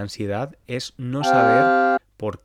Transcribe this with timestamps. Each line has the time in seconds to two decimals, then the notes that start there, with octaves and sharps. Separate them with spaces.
1.22 C4 G4 F5 G5 A5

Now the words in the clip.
ansiedad es no saber por